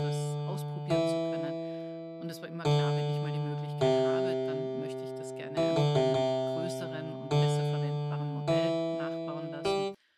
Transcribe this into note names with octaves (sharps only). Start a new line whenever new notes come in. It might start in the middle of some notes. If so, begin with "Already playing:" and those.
Already playing: D3
E3
D3
C3
E3
D3
C3
C3
D3
E3
G3